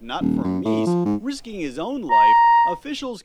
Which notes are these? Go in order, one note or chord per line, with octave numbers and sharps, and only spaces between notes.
D#1
F#2
A2
F3
G#2
A#5